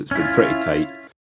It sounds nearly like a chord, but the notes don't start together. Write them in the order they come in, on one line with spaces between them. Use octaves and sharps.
C#4 E4 F4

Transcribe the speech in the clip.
It's been pretty tight.